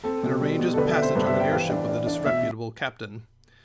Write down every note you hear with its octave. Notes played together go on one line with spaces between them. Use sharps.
C4 A4
B2
G3
B2
A4
D3 B4
E5
C4
C5
G2 B4
E5
G3
G5
E3 F5
D4
D4
D4
B2 E5